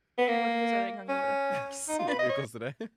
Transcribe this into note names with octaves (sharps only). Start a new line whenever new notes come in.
B3
A#3
C#4
D#4
F4
B4
D#5
C#5